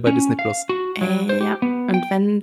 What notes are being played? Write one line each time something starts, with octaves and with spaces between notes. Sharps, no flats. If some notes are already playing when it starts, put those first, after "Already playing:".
C#4
F5
F#4
F#3
C5
G4
B3
G5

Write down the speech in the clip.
bei Disney Plus. Äh, ja. Und wenn